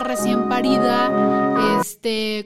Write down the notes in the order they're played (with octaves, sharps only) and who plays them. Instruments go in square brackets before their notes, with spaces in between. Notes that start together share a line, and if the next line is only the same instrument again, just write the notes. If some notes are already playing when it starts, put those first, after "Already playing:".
Already playing: [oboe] D#5
[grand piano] C#3 G#3 D#4 F#4
C#3 G#3 C#4 F#4
C#3 G#3 C#4 F#4
[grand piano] E3 A#3 E4 [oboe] B4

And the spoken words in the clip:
recién parida, este,